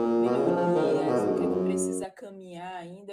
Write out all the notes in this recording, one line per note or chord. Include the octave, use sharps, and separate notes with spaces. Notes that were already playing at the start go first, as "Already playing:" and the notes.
Already playing: A#2
B2
C#3
F3
F3
F3
D#3
C#3
D#3
B2
G#2
F#2
F2
F#2